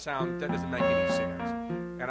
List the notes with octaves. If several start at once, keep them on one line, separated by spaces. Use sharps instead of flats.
F3
F2
F2 C#5
F2
A#3
F3